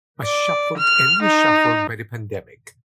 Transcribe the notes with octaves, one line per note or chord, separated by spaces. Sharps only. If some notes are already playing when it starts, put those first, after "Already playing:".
D5
F6
D#4